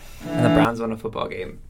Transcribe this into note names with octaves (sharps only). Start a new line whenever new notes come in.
D3 E3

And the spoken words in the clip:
and the Browns won a football game.